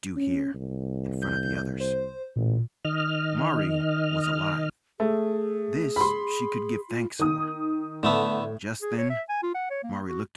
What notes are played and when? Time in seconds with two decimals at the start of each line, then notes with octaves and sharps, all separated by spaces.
0.16 C#4
0.54 C2
1.22 G6
1.80 C5
2.36 A1 A#2
2.85 D#3 D#5 F6
5.00 A3 G#4
5.96 B5 C6
6.89 F4
7.19 D#3 D#6
8.03 A2 D3 A3 B3
8.82 G#4
8.98 C#5
9.10 E5
9.29 G#5
9.43 F4
9.54 F#5
9.70 C#5
9.84 A#3
10.08 F#4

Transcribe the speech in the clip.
do here, in front of the others. Mari was alive. This she could give thanks for. Just then, Mari looked